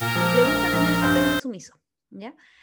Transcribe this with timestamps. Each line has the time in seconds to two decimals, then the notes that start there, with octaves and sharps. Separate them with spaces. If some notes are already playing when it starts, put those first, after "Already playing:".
Already playing: A#2 A#4
0.15 F3
0.44 A#1
0.73 A#1
1.02 G2 C5